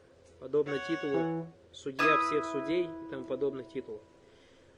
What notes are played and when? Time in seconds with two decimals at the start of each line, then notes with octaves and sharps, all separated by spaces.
0.66 C#5 F#5
1.14 E3
1.99 E4 B4 D#6 E6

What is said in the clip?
подобно титулу судья всех судей и тому подобных титулов.